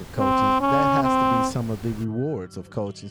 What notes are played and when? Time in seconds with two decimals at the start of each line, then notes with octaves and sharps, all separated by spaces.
0.19 C4
0.61 C#4
1.03 C4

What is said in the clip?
of coaching, that has to be some of the rewards of coaching.